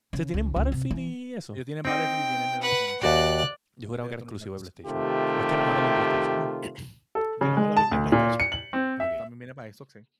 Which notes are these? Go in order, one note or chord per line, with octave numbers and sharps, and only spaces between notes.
C#3
C#2
C#2
C3
E3
C4 D#4 G5
B4 F#5
D#2 F#4 D5 G5 F#6
C3 D#3 A3 F4 G4
A4
C#3
G#3
A5
D2
A#2
C#7
F#7
C4
E5